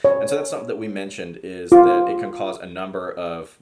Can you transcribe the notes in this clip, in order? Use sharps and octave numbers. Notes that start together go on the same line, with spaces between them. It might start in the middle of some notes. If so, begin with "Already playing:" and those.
C#5
F4